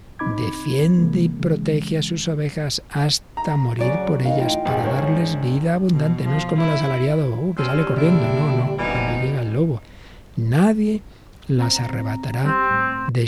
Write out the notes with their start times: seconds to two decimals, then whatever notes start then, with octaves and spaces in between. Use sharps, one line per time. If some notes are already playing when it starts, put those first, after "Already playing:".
0.19 C2 C4 D#4 B5 D6 G#6
0.98 C3 E3 G#3 A#3
1.40 C#3 E3 G#3
3.37 A#5
3.79 C#3 F#3 F#4 C#5 D5
4.23 A2 E3 D#4 A#4 F5
4.40 F4 G5
4.65 G#1 D#4 G4 G#4
4.83 G#2 C#3 D4 A#4 C5 C#5
5.93 B2
6.26 F3
6.57 E4
7.57 F3 G3 C4 C#4
7.97 A#2 C#3 E3 D4 E4
8.34 D3
8.79 F1 F2 B2 E3 G3 D#4
11.58 C4 A#5
12.45 G3 C4
12.70 A2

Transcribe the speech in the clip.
defiende y protege a sus ovejas hasta morir por ellas para darles vida abundante. No es como el asalariado uh, que sale corriendo. No, no, cuando llega el lobo. Nadie las arrebatará de